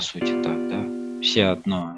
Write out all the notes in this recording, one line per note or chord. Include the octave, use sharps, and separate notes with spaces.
B3 F4 G4 D5